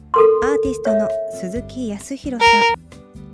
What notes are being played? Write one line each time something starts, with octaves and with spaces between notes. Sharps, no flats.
A4 A#4 C6
C#5 E5
A#4